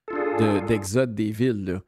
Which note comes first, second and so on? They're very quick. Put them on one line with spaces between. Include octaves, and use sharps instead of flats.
A4 F4 D4 G#4